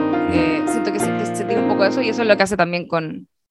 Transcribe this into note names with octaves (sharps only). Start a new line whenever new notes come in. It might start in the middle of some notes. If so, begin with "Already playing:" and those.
Already playing: G2 D#3 C4 D#4
F4
D#4
F4
A#2 F3 F4
A#3
C4
D#4